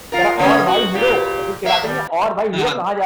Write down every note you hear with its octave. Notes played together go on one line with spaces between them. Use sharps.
F4 A#4
C#3 B3 C#4
F#4
A#2 G4
A#3 E5
D#2 G3